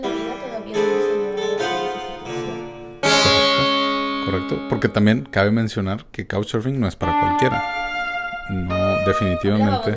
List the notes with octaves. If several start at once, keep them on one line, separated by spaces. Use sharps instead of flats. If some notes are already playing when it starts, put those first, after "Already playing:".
E3 G3
B3 C4 D4 G#4 A4
G#3 A4
B3 D#4 F4 C5 F5 F#5
A#2 D3
G#3 C#4
D4
F5
D#5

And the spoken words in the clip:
la vida todavía no los ha llevado a esa situación. Es correcto, correcto. Porque también cabe mencionar que Couchsurfing no es para cualquiera. No, definitivamente.